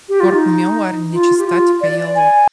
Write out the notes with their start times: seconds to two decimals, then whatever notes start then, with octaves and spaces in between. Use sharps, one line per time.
0.09 G4
0.20 F4
0.32 D#4
1.12 F4
1.38 G4
1.47 F4
1.81 D5
2.16 G#5